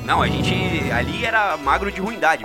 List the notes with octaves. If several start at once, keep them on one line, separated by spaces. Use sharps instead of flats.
D#2 G#2 B2 D3 F3 F#3